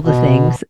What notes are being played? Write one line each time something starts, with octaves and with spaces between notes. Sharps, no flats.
B2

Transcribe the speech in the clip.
the things.